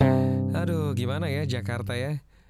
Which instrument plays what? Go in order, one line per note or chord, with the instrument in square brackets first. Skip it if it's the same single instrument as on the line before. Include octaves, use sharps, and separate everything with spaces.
[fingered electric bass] G2 [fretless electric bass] C3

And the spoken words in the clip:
Aduh, gimana ya Jakarta ya?